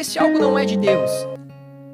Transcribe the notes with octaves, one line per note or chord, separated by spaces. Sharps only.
D#4
G2 A4 C5
C5 D#5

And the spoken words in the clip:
esse algo não é de Deus.